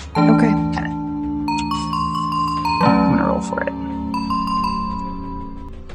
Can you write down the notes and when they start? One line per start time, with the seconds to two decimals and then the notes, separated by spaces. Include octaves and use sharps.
0.15 E3 A3 D4 A5
1.48 A#5
1.71 C#6
1.93 C6
2.15 C#6
2.32 C6
2.48 C6
2.65 A#5
2.81 F#3 A3 C#4 A#5
4.14 B5
4.30 C6
4.47 C6
4.64 B5